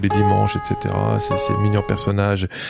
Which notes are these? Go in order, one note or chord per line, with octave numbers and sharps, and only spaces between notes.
G#4
C#5